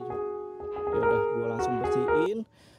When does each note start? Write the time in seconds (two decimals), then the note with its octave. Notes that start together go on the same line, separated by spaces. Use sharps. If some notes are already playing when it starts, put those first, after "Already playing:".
Already playing: F#4 G#4
0.10 G#4
0.60 G#4
0.76 G#4
0.87 G#4
0.93 A#4
1.03 A#4
1.09 G#4
1.59 F#4
1.84 G#4
2.08 A#4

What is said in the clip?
Jo ya udah gue langsung bersihin